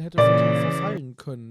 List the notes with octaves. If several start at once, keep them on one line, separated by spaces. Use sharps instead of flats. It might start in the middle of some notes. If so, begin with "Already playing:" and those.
A#2 C#3 E3 D5